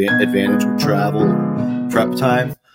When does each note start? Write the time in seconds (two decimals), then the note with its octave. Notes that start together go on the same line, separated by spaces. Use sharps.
0.08 B2 G#6
0.46 G#3 B3
0.82 D3
1.20 F3 G#3 B3
1.57 B2
1.93 F#3 B3
2.29 D3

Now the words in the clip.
advantage with travel or prep time,